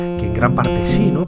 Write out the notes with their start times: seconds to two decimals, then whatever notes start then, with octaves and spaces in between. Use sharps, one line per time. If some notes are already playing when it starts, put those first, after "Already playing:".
Already playing: F3
0.17 D2
0.40 C#3 F#3 B3
0.64 D2 F3
0.89 C#3 F#3 B3